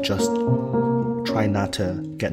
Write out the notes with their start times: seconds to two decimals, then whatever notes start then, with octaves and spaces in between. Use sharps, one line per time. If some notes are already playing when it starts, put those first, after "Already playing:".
Already playing: C#4
0.19 A#3
0.47 C3
0.73 A#3
1.02 A#3
1.28 C#4
1.56 C4
1.83 D#3